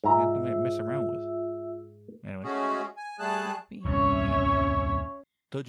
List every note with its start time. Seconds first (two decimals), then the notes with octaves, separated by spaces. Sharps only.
0.04 G#2 F4 E5 A#5 E6
2.44 G#3 A3 C#4 F#4 G#4
2.97 G#5
3.19 G3 A3 G#4 A5 F#6
3.84 D#1 C2 G2 C#4 C#5 E5